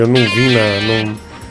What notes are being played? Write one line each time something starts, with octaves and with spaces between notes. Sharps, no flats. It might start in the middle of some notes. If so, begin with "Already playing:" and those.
A#3
F4
F4
G3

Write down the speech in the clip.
Eu não vim na. Não,